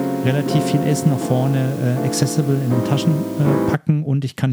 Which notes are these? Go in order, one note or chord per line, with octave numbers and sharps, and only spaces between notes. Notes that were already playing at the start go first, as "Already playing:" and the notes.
Already playing: C#3 F#3 A3 C4 F4
C#3 F#3 A3 C4 F4
E3 A3 D4 F4
E3 A3 D4 F4
A2 E3 G3 C4 D#4
A2 E3 G3 C4 D#4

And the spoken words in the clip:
relativ viel Essen nach vorne äh, accessible in den Taschen äh, packen und ich kann